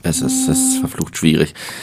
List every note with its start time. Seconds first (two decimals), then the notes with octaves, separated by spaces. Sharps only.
0.14 C4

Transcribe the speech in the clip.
Es ist, es ist verflucht schwierig.